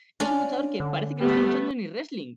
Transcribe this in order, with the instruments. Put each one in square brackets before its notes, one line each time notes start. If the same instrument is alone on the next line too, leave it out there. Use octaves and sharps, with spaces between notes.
[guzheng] C#4 F4 D5 [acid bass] D4
[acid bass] D3
[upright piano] G3 [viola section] A3 B3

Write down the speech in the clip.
Es un luchador que parece que no está luchando ni wrestling.